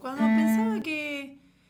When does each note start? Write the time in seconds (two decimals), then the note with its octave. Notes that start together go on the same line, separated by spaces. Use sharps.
0.18 A3